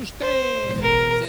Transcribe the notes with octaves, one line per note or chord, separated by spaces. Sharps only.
C5
A#4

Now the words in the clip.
usted... Se